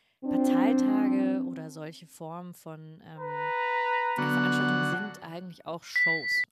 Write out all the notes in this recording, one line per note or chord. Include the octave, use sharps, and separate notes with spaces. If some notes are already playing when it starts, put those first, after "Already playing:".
F3 C4 D4
B4 A#5
D3 F#3 B3 F#5
B6